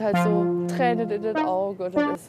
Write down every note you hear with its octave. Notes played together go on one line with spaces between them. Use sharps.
F3 F4
D#4
D4 D5